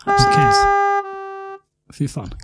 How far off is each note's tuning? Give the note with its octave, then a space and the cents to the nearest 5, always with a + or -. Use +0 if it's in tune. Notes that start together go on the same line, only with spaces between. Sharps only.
G4 +40
G4 -15